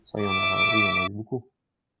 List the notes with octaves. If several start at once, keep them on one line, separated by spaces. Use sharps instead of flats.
E5 D6